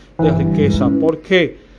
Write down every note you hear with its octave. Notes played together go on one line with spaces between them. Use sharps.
G1 E3
G2
G#2
C#4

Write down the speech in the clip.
de riqueza. ¿Por qué?